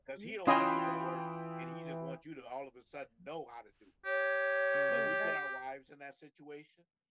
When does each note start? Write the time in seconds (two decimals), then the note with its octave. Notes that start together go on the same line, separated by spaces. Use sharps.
0.47 E3 C#4 F4 D#5 G5 G#5 B5 D#6
4.06 G4 C#5